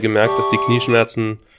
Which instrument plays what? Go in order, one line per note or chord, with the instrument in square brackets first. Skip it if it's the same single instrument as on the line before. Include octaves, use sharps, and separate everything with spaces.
[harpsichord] G4 [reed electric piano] D5 E5 A5 [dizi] C#6
[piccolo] D#7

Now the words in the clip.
gemerkt, dass die Knieschmerzen